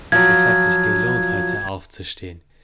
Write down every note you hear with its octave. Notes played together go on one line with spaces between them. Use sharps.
F3 F#3 G#6